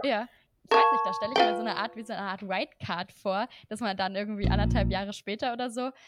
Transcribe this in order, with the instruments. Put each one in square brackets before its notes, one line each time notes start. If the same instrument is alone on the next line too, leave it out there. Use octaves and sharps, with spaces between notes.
[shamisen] A#4 F5 [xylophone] A5 C#6 G#6
[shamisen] F4 B4 G5
[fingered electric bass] A#1